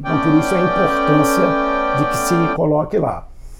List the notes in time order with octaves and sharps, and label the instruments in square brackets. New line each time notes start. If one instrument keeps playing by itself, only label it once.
[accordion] A3 B3 C#4 D5 G5